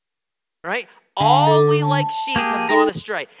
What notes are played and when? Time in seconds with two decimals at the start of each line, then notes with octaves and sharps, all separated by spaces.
1.20 D3 F5 G#5 A5
1.47 A4 D6
1.82 A5
2.36 A#3 G4 G#4
2.69 D#4 A4 G5 A#5